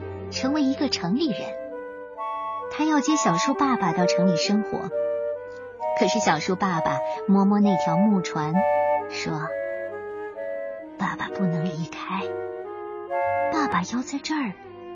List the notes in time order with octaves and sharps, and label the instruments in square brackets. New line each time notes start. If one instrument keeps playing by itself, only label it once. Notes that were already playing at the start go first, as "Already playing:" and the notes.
Already playing: [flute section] G4
C5 E5
G4
C5 E5
B4
E5 A5 C#6
B4
E5 A5 C#6
G4
A#4 D5
G4
A#4 D5
B4
D#5 F#5 A#5
B4
D#5 F#5 A#5
A4
D5 F#5 A5
A4
D5 F#5 A5
G#4
C#5 E5
G#4
C#5 E5
D#4
F#4 A#4 D#5
D#4
F#4 A#4 D#5
G#4
C#5 F5 A5
G#4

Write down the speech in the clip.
成为一个城里人。他要接小树爸爸到城里生活。可是小树爸爸摸摸那条木船，说：“爸爸不能离开，爸爸要在这儿